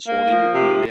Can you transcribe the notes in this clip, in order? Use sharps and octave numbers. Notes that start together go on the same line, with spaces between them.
A#3
F3
C3